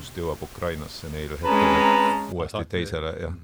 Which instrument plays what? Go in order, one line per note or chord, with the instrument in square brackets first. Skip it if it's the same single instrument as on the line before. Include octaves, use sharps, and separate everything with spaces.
[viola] G#3 C#4 [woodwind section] C4 A5 A#5 [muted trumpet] B4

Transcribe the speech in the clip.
just jõuab Ukrainasse neil hetkedel uuesti teisele, jah, mhm.